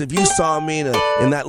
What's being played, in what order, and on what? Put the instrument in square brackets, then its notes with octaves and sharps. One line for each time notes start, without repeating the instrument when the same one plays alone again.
[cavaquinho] G4 D6
G5
A4 B4 D5